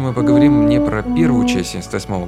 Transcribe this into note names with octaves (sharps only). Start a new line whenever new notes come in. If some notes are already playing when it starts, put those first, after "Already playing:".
D4
B3